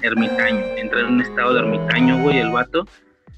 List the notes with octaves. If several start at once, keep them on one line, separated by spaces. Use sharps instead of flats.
A#3 B3 A#4 C5 D5 G5
G#3 F#4
D3 E3 A#4 C#5
D#5 F#5 A#5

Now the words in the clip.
ermitaño. Entra en un estado de ermitaño, güey, el vato.